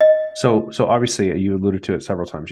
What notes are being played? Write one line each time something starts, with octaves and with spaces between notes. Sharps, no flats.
D#5